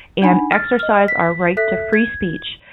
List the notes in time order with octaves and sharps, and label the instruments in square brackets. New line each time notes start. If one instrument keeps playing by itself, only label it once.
[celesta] D4 D#4 F#5 G#5 B5
F6 A6
D#5 F6
B6
A4 E5 F#6 B6
G#6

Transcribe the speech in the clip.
and exercise our right to free speech.